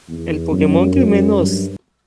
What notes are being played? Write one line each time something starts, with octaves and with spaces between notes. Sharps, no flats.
E2
F#2
F#2
G2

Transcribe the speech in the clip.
el Pokémon que menos